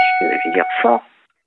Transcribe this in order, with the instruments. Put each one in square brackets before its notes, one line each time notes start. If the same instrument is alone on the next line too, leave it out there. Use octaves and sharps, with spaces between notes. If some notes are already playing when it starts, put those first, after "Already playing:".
Already playing: [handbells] F#5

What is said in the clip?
je, vais dire fort,